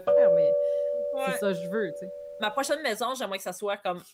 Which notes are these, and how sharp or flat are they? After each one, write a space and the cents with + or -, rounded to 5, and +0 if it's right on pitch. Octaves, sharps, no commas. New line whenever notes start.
B4 +0 D5 -25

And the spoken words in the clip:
faire, mais c'est ça que je veux, tu sais ma prochaine maison, j'aimerais que ça soit comme